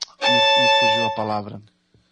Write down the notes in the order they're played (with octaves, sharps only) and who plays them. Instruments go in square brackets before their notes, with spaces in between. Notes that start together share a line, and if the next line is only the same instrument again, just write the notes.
[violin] C#5 A5